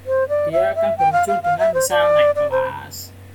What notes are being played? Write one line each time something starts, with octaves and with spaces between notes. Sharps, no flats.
C5
D5
E5
E5
G5
F5
F5
F5
E5
C5
D5
D5
C5